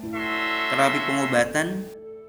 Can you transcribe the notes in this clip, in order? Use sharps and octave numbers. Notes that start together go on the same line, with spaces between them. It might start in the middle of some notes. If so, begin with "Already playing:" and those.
C#4 F#4 A4 E5 C6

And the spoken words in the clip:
terapi pengobatan,